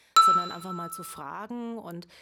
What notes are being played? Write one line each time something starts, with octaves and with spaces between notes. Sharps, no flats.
E6